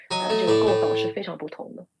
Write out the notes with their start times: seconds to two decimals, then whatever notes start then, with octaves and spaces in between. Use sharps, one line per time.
0.11 F#3 D#5
0.30 A3
0.48 A2 D5
0.67 A2